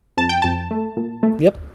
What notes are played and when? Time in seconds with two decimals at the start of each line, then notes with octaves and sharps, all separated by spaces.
0.17 F2 A5
0.29 G5
0.42 F2 A5
0.71 A3
0.97 A#2
1.23 A3